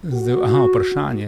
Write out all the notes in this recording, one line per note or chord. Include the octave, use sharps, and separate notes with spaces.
F#4